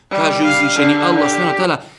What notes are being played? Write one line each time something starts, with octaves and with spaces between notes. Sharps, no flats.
G3
F5
D3
G4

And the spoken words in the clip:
Kaže uzvišeni Allah subhanahu wa ta'ala,